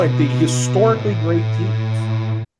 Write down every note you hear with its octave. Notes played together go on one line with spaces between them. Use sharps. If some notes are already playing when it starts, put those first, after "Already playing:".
Already playing: B2
A2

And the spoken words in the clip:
like the historically great teams,